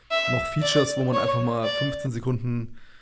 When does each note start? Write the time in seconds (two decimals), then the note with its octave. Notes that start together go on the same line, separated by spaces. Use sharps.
0.11 E5
0.62 D5
1.13 C#5
1.64 D5